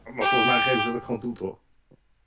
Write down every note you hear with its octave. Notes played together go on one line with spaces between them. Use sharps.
G4